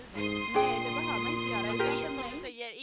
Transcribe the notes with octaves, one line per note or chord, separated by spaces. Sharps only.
G#2 C6 D#6
A#2 D4 G#4 G5
G4 A#4